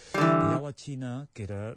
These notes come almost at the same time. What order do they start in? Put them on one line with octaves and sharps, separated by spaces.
G3 D3 E3